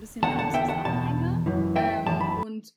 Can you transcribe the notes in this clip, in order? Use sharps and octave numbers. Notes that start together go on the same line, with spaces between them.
E2 D3 F#5 A5
F#5 A5
E5 G5
F#5 A5
E2 B2 A5
F#2 E3
E5 G5
F#2 E3 A5
B5